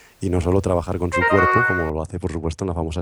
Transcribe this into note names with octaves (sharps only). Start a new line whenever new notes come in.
C5
A#4
D#5
F#4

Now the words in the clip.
Y no solo trabajar con su cuerpo, como lo hace, por supuesto, en la famosa